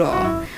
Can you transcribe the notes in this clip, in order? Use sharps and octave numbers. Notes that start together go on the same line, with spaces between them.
G#1 F#2 F#4
E4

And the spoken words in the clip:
all.